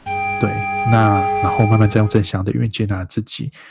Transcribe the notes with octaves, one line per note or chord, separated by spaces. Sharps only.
G2 G#4 G5